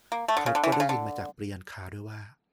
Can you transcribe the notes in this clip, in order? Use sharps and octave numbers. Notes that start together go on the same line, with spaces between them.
A#3
A3
D3
C#3
D3
E3
D3
C#3
D3